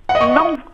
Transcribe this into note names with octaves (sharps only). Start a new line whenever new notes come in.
F#5
D#5
C#6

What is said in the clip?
não